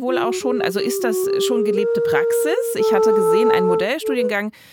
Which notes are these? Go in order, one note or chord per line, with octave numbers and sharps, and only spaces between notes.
F4
F#4
G#4
G4
G4
F#4
G4
G#4
A#4
A4
A4
B4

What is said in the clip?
wohl auch schon, also ist das schon gelebte Praxis? Ich hatte gesehen, ein Modellstudiengang